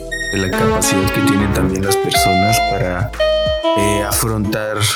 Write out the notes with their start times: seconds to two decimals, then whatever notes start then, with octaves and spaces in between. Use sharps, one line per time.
0.11 A#6
0.53 A3
0.83 C#4
1.39 C#2
1.88 G4
2.15 F5
3.20 D#5
3.64 E4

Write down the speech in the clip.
de la capacidad que tienen también las personas para eh, afrontar